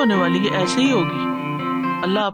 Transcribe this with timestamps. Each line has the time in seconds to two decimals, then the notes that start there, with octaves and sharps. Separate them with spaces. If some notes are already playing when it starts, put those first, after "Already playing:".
Already playing: A#4
0.13 F3 C4
0.38 D3
0.62 F3 C4
0.85 D3 D5
1.10 F3 C4
1.35 D3
1.59 F3 C4
1.83 F3 C5
2.06 C4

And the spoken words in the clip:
ہونے والی یہ ایسے ہی ہوگی اللہ